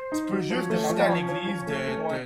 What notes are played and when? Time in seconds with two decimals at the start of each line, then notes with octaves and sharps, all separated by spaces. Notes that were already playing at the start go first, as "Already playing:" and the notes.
Already playing: C5
0.12 D#4
0.31 F#3
0.50 F3 C#4 C#5
0.70 A3
0.89 F3
1.09 F3
1.29 F3
1.48 F3
1.67 A3
1.87 A3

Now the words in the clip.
Tu peux juste demander à l'église de, Ouais.